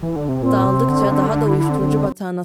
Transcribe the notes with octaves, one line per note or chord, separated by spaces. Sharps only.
E3
D3
C3
A#2 C4
C3
D3
C3
D3
D4
E4
E4
C4
D3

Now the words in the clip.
Dağıldıkça daha da uyuşturucu batağına